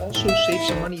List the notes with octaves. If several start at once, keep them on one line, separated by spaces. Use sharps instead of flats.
A2
E5
E4
D2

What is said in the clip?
also save some money